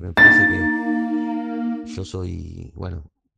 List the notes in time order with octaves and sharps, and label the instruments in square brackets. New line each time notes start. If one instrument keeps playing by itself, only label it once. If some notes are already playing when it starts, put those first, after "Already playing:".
[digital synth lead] A#3 [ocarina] D#4 [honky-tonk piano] A6